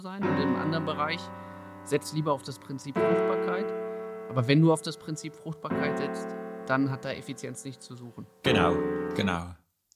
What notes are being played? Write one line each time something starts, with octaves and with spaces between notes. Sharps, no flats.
G2 F#3 C4
A2 F#3 A3 E4
A2 F#3 C4
E2 D3 F#3 C4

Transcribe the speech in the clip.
sein und im anderen Bereich setzt lieber auf das Prinzip Fruchtbarkeit. Aber wenn du auf das Prinzip Fruchtbarkeit setzt, dann hat da Effizienz nichts zu suchen. Genau, genau.